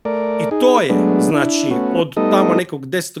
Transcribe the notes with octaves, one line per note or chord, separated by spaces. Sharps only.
A3 A#4 D5
D#4 G#4
F#3 G#3 A3 B3 D4
D4 E4
A3 B3 C#4 F#4
G3 A3 B3 D#4 A4 D#5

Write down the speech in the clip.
I to je, znači, od tamo nekog 10.